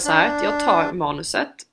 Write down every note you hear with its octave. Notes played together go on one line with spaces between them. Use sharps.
D4